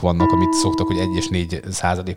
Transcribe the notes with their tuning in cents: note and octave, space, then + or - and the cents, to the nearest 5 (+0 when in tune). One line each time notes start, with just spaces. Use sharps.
E4 -30 B5 +0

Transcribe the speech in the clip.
vannak, amit szoktak, hogy egy és négy százalék